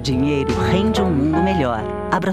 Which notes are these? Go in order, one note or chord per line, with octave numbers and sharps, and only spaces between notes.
A4
A2 F#3
B3 F#4
G3 F4 G#5
F#3 G#3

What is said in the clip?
dinheiro rende um mundo melhor. Abra